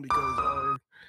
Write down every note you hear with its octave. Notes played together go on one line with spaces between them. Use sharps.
D6
D#6